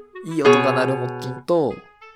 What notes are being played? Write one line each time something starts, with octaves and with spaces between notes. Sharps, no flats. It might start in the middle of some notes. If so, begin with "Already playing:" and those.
B2 G#4 C#5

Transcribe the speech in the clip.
いい音が鳴る木琴と